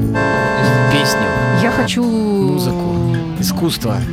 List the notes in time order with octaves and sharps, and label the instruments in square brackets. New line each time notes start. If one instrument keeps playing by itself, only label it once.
[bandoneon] C#3 G3 A3 C5 A5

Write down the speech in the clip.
А вот действительно. Песню, Я хочу... музыку, искусство,